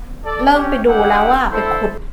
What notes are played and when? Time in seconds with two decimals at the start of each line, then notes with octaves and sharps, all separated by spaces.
0.25 A4 D5
0.54 C#4 G4
0.88 D4 E4 G4 G#4 F#5 G5
1.52 D4 E4 A4 C5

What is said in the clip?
เริ่มไปดูแล้วว่าไปขุด